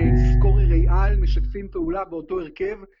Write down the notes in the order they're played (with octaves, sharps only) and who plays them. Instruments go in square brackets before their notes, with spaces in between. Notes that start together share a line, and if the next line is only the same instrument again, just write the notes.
[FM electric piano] G1 B2